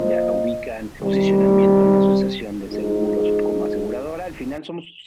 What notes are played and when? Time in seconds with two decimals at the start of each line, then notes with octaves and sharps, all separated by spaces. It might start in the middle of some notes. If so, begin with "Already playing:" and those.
Already playing: F3 A#3 F4 C5 D#5
1.00 C3 D#3 G3
2.70 F3 G#3 D#4 G#4